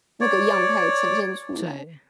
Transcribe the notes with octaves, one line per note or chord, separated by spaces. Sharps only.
C#5 D5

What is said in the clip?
那个样态呈现出来，